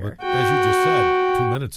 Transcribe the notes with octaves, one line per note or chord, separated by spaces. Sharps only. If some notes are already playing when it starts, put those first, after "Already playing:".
F#4 G5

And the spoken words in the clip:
but as you just said two minutes